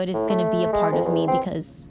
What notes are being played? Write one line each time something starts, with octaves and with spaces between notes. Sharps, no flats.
A2
A3
G#3
F2
E2
C4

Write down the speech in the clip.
it is going to be a part of me because